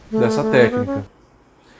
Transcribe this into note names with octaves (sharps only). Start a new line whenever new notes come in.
A3
A3
B3
C#4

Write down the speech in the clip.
Dessa técnica.